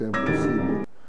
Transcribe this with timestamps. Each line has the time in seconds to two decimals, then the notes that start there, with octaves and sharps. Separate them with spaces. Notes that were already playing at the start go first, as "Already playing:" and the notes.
0.13 C2 C#5 D6 E6 G#6 A#6
0.26 A1 D2 D#3 G4 A6 D7
0.44 D3
0.57 F1 C2
0.68 G3 G#3